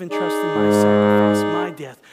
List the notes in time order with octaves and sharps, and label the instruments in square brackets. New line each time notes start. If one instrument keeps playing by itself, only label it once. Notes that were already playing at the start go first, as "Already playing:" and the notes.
[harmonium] D#4 G#4 D5
[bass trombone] G#2